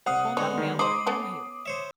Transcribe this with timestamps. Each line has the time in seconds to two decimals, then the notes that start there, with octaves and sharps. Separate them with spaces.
0.06 C2 F5 F#5 D#6
0.37 D3 G#3 B3 C#5
0.58 D#3
0.79 D#4 C5 B5 D6 D#6 C7
1.06 B3 C#4 A4
1.66 C5 C#5 E5